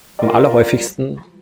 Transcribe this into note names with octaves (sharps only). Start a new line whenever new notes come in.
F4 A#4 D5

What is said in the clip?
am allerhäufigsten